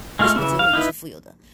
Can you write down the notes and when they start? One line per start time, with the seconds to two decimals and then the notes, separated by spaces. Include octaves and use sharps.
0.19 G#3 A3 F4 F6
0.36 C#3 E3 E5
0.59 F5
0.73 D#4 E4 B4